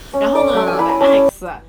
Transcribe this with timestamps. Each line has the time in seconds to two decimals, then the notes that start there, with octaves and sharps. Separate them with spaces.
0.13 C#4
0.35 A3 D5
0.56 A3 E5
0.68 G#5
0.79 E4 B5
0.89 B5
1.00 C#4 A5